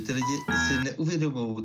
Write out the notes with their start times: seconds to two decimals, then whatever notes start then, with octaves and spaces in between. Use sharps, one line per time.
0.22 B5
0.48 E2 F6 G#6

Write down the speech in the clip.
ty lidi si neuvědomují